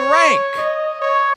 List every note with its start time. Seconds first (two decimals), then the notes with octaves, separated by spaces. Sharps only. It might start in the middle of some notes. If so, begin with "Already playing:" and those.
Already playing: C#5
0.58 D#5
1.01 C#5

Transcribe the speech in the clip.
rank.